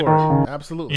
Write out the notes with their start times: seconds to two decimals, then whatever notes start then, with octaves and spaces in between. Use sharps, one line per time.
0.06 D#3
0.30 C#3